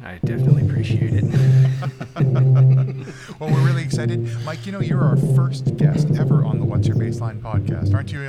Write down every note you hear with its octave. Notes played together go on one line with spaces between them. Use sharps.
A#2
C3
D3
G2
A2
A2
A2
G2
A#2
C3
C3
A#2
C3
C3
A#2
A#2
C3
D3
C3
C3
A#2
D3
D3
A#2
C3
D3
A#2
A2
G2
A2
A#2
G2
A2
G2